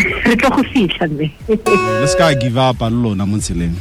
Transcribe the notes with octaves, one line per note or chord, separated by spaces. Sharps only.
F#4
C#5